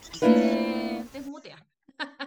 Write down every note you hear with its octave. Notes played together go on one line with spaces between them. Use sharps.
A3 A#3 D4 E4 F4 B4